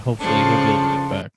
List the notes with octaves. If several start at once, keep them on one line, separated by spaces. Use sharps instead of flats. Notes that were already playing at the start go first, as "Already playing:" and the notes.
C#3 F3 D4 A4